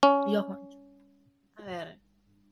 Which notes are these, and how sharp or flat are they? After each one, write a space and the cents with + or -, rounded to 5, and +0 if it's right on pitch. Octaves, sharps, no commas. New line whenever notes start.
C#4 +15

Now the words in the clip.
Y yo a Juancho. A ver.